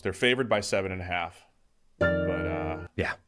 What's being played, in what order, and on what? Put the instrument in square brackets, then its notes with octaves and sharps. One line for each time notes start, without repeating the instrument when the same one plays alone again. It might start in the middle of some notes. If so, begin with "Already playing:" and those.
[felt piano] F2 F6 A6 [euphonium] D#3 [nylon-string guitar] D5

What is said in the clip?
They're favored by seven and a half, but uh, Yeah.